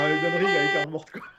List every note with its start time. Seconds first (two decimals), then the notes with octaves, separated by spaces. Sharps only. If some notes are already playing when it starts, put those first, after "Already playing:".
Already playing: G4
0.44 G4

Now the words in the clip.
un Elden Ring avec Armored Core.